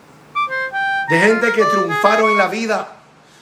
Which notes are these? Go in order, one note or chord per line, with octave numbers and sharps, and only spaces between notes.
D6
C5
G5
A#5
F4
A#4
D5
G#4
G#4
C#6